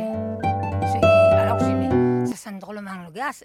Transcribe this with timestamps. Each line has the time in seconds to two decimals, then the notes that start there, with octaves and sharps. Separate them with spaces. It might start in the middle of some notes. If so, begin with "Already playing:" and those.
Already playing: A3
0.13 G2
0.43 G2 G5
0.63 A5
0.72 G2
0.82 G5
1.02 G2 E5
1.31 G2
1.61 C4
1.91 B2